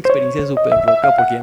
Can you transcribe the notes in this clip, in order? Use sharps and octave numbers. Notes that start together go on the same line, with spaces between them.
C5
C#5
D#5
E5
E5
F5
F#5